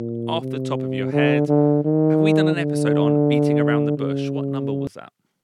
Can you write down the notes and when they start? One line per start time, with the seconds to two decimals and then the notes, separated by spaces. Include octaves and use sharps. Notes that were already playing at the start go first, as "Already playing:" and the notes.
Already playing: A#2
0.41 C3
1.12 D3
1.48 D3
1.84 D#3
2.55 D3
3.98 C#3